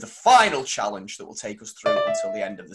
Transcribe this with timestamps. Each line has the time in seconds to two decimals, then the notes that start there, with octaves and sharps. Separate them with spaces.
1.86 D5
1.96 D5
2.07 E5